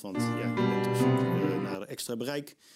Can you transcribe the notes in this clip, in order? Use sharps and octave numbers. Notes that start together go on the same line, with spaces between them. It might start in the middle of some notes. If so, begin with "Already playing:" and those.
A#2 D4
B2 G3
C3 B3
F3
D3